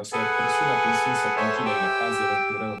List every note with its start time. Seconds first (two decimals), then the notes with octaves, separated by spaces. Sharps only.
0.13 G#4 A4 B4 F#5 G#5
1.37 A4 C5 C#5 E5 G#5 A5
1.65 G4 G5 E6